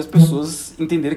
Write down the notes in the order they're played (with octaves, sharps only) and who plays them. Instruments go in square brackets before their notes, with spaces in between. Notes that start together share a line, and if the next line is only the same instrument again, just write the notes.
[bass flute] E3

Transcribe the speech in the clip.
as pessoas entenderem